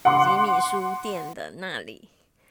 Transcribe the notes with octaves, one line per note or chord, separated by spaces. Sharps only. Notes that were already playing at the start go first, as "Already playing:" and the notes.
F#5 C6 D6